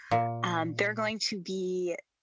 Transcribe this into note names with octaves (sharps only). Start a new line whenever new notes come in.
A#2